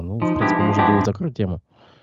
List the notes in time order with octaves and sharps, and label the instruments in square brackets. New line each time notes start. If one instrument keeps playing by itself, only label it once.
[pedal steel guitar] F3 [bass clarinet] D#4
[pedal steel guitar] G#3 B3 E4 G4 [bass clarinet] D4
[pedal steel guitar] F3 [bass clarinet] D4
[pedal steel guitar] G#3 B3 E4 G4 [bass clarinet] D4